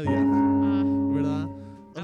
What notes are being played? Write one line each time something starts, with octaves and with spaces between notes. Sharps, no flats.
G2 G#3 C#4 A#5